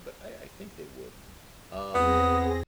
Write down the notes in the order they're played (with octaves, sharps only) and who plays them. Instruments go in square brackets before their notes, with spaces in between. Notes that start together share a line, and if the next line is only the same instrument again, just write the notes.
[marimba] E2 [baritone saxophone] B3 [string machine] C4 G#4 A#6 [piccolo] D#6